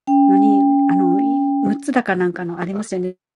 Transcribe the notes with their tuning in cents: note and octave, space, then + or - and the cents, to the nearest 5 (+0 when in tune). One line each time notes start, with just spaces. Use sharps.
C#4 +25 G5 +20